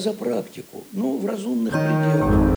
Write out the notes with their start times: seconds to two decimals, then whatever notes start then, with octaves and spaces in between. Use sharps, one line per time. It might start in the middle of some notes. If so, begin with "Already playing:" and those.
1.72 D#3 D#4 C#5 G6
2.23 G#1 F2